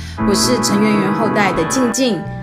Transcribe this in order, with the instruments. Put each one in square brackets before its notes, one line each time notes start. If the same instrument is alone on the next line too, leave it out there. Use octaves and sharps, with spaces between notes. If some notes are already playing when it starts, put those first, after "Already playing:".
[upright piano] A2 [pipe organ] A3 C#4 E4 G#4 B4
[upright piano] B2
C#3
D#3
B2
C#3
B2